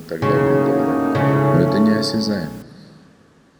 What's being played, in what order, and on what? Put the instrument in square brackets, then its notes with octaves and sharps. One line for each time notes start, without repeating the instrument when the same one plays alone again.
[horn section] A2 F#3 A#3 D#4 [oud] C#3
[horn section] G#2 F3 A3 C#4 [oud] C#3